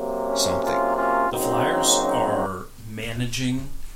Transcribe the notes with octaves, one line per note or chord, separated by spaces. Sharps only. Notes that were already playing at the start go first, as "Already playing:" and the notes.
Already playing: C3 F#3 A#3
C#4
C#4 F4
C#4 F4
F#2 C#3 F#3 A#3 C4 D#4